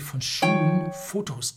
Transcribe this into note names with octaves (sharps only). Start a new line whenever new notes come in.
D#3 F3 C#5 G5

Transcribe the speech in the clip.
von Schuhen Fotos